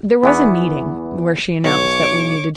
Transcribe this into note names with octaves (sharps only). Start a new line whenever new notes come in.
E2 E3 B3
B1 C#5 D6